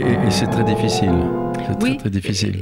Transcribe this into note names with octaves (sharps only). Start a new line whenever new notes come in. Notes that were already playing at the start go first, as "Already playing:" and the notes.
Already playing: G#1 G2 D3 F#3
G#5
C2 A#2 F3 A3 G#5
F#5
C3 F3 G#3 B3 F5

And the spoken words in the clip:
Et, et c'est très difficile. C'est très oui, très difficile.